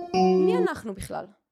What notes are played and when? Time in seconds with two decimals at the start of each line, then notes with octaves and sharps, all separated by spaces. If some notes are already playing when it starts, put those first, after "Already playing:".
Already playing: F4
0.14 F#3 F#4